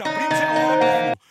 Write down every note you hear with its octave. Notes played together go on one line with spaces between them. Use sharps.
D#4 C#5
D#3 D#5
D#4 C#5
C5
A#3 F#5
F5